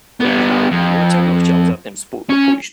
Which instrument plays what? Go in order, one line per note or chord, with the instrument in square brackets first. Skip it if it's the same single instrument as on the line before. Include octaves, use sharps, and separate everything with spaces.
[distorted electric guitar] G3 B3
F2
C#4